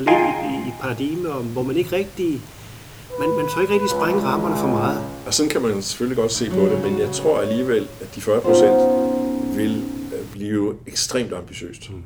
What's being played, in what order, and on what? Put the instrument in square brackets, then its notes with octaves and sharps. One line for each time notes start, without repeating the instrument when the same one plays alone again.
[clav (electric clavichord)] D#4 F4 G#4 G5 G#5
[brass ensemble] B4
C#2
[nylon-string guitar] D2
F#3
C#3
F#4
C#3
C#5
B3 C#4 D#4 F4 A4 C5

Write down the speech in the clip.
lidt i, i et paradigme, hvor man ikke rigtig man, man tør ikke rigtig sprænge rammerne for meget. Og sådan kan man selvfølgelig godt se på det, men jeg tror alligevel, at de 40 procent vil øh, blive ekstremt ambitiøst mm.